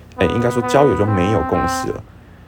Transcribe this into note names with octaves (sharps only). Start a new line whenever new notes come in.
B3
B3
C4
C4